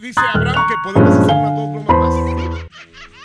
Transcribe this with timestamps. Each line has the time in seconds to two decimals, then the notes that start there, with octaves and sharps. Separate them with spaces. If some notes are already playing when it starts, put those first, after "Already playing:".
0.17 A#5 C6 D#6 F#6 G#6 A6
0.34 D#1 F6 F#6
0.54 A#5 C#6 F#6 F7
0.96 G2 A#2 F3 G#3 C#4 D4
1.29 D3 F5 G#5 G7
1.89 E2 C5 A5 B5 C6